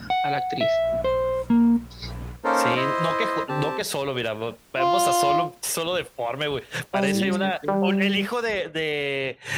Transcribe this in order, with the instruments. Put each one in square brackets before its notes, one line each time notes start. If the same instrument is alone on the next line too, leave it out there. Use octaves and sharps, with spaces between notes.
[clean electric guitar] F#5
E5
C5
A#3
[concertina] A#3 C#4 D#4 A4 A#4 C5
E4 C5 D#5
C4 G4 A5
[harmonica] F4
[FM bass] G3
G3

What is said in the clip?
a la actriz. Sí, no que, no que solo, mira, vemos a solo, solo deforme, güey. Parece una, el hijo de, de,